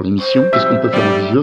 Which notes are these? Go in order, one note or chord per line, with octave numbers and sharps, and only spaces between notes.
C5 C#6
C3 F3 G3 E5
F#2 A2 G3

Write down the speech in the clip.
les missions. Qu'est-ce qu'on peut faire en visio?